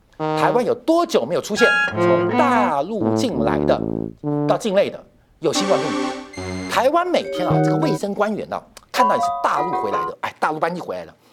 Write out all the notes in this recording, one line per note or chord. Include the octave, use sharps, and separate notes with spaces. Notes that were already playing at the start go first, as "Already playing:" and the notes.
D#3
G#5 F6
A2 F3
B3
A2
D2
A1
D3
C4 D4 G4 C#6
F#2 C7
G4 C#5
D#4 F4 C#5
D#3 D#4 G4 C#5 F#5
E6
G4 C#5 B5
C#5 F#5 B5 C#6
F5 D#6
F4 A4 F#5
C#4 F4 G4 F#5
G#4 A4 B4 C6